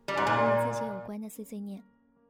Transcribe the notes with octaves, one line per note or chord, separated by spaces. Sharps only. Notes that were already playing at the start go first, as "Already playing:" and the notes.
G3
G#2
A#2